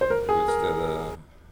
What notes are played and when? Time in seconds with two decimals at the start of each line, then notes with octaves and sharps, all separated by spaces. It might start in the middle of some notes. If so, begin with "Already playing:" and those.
0.01 C5
0.10 A#4
0.29 G#4
0.48 A#4